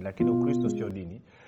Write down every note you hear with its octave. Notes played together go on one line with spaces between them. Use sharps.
B2 F4
G#3